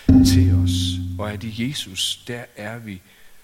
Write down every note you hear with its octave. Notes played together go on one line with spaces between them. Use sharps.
F#2 C4